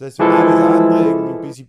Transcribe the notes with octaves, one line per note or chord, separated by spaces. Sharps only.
E3 F3 G#3 E4 A4